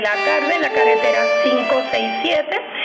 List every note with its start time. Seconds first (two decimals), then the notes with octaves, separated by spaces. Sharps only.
0.13 G4
0.42 G4
0.71 A4
1.00 D5
1.59 E5
1.88 G5